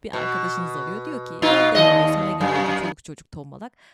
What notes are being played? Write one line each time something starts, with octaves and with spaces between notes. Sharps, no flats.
B2
B2 D#4 F4
D#2 A#2 D#5
F#2